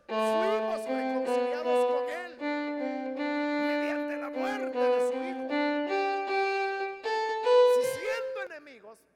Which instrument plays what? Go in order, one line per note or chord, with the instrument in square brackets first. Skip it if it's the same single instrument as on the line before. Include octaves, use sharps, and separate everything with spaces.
[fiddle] A3
C4
B3
B3
D4
C4
D4
C4
B3
C4
D4
G4
G4
A4
B4
C5